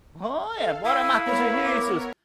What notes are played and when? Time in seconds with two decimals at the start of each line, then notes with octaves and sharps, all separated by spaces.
0.56 A4 F5
0.85 E4 F5 D#6 E6
1.26 B3 A#4 C#5 B5
1.65 D6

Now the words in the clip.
Olha, bora, Marcos Vinícius.